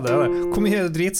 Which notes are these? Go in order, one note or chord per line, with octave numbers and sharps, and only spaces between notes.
F3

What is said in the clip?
det er det. Hvor mye drit